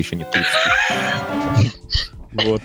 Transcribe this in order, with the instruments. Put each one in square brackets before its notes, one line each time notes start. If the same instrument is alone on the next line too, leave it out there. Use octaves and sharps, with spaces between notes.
[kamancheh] C5 F#5
[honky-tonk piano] G2 C#5 F5 [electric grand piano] C3 G3
[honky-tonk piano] C#3 [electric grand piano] C#4 E5 [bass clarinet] D4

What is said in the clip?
еще нет 30. Вот.